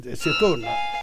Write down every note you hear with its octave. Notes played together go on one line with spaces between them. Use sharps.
E6 F6
F5 G#5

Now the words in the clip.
se torna,